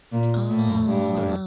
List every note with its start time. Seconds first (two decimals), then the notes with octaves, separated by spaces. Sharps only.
0.12 A#2
0.49 A2
0.87 G2